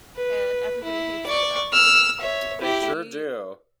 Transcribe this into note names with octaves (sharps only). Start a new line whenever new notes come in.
B4
E4
D5 C#6
E6 F6
C#5 E5
E4 G4